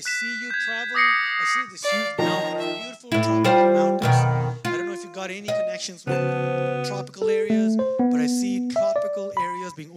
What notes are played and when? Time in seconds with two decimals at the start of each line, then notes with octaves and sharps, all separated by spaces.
0.05 F#6 B6 E7
0.50 G6 G#6
0.94 D6 D#6 A#6 C7 C#7
1.83 D5 F5
2.19 D#3 F3 C#5 D#5 A#5
2.59 E5
3.12 A2 E4
3.44 G3 F4 C5
4.02 F2 B2 D#3
4.65 F4
5.48 D#5
6.07 C#3 F3 B3 F#4 C5 A5
7.22 A4
7.50 A3
7.79 C5
7.99 B3
8.76 E5
8.96 D5
9.37 B5